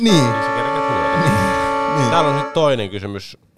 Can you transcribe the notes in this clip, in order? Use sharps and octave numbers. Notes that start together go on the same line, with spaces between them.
C#4 A4 D5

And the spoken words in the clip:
Niin. Siis sä kerkeet huilata. Niin, niin. Täällä on sitten toinen kysymys.